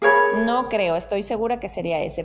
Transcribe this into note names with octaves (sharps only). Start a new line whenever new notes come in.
G#4 A#4 C#5 B5